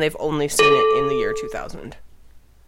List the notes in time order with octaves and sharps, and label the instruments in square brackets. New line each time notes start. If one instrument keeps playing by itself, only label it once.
[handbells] A4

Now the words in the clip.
they've only seen it in the year 2000.